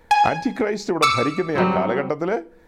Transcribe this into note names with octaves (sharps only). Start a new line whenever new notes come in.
G#5
D6 E6 C#7
F#3 G3 C4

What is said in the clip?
ആന്റിക്രൈസ്റ്റ് ഇവിടെ ഭരിക്കുന്ന ആ കാലഘട്ടത്തിൽ